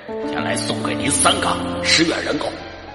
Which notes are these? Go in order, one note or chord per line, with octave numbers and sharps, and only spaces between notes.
A3
D4
A2
A2
A2
D4
F2
F2
C4
F3
C4
C4